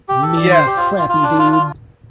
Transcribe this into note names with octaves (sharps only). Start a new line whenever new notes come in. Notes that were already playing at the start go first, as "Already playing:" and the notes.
G4
A4
D5
C5
G4
F4
F4
F4
D4
F4
F4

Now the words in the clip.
Mean, Yes. crappy dude.